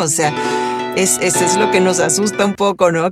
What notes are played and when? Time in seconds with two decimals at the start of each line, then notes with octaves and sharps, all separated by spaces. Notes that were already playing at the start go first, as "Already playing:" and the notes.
Already playing: E3
0.23 B2 B3 D4 B4
0.36 A4
0.45 F#4
0.51 A4
0.79 E5
1.06 F#5
1.33 B2 F#3 A3 D4 A5
1.48 B5
1.61 A5
1.76 F#5
2.22 B4
2.33 D5